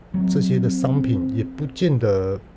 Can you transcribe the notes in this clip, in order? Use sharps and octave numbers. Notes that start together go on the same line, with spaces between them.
F#3 C4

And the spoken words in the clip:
这些的商品，也不见得